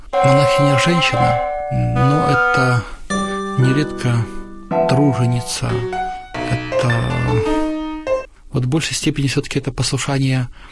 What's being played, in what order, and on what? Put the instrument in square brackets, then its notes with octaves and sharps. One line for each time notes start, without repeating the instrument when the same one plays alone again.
[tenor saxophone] C4 [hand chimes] C#5 F#5
[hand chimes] D5 F#5
[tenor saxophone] B3
[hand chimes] F6
[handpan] G3 G4 [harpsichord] D5
[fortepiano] B2 F#6 [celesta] E4
[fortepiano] F3 E5 [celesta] B4 F#5 A5
[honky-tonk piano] F#3
F#5
B1
C5
A6
D4
A4
D#4
C5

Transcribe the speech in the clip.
Монахиня– женщина, но это нередко труженица, это вот в большей степени все-таки это послушание